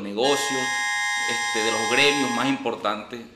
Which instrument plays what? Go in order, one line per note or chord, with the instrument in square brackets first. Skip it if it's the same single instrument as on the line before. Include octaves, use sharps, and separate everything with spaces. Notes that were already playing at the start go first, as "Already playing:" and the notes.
[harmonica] G#5 A#5 C6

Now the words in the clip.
negocios, este, de los gremios más importantes